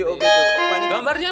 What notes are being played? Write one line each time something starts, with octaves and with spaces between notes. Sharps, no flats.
D#5 G#5
F4